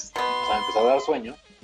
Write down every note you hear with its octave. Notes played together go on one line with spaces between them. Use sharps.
B2 B3 C6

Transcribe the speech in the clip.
empezó a dar sueño,